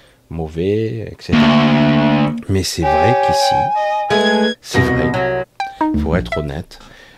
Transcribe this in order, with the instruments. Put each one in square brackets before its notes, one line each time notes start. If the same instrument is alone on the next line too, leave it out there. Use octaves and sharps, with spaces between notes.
[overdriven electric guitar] D2 [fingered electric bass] A#3
[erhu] G4 [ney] C#5 [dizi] G#5
[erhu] G5
D#5
[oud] G#3 A3 [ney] B4 [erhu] G#6
[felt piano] C2 A#6 [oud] B2
[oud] F#3
[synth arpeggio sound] G5
D#4
D2
A#1
E5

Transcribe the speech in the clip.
mauvais, etc. Mais c'est vrai qu'ici, c'est vrai, faut être honnête,